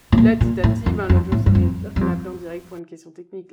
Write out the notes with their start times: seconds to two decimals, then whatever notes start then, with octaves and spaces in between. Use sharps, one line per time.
0.12 A2
0.18 A#2
0.41 A#2
0.64 A2
0.86 F2
1.09 F2
1.32 A2
1.46 G2
1.55 F2
1.96 G2
2.01 F2